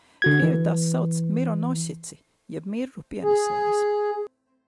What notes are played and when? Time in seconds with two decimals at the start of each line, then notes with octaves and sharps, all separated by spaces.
0.22 D3 F#4 G#6
0.42 E3
3.24 G#4